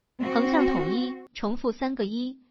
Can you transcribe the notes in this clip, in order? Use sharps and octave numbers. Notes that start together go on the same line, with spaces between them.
C4 F#4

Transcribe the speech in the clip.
横向统一，重复三个一。